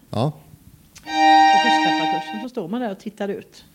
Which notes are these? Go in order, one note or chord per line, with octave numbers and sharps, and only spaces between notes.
D#4 G5 A#5